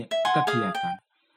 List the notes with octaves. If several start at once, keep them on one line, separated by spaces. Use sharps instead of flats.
E5
F#5 G#5 C6
G#4 F5 D#6
G5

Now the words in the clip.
kegiatan